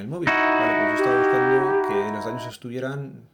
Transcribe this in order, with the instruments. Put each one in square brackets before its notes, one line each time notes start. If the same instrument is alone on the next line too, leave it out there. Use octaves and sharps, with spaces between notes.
[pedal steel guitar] D#4 E4 F#4 [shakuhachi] E5
[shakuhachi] G4